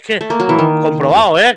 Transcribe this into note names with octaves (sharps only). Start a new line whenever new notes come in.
A3
A#3
F#3
E3
D#3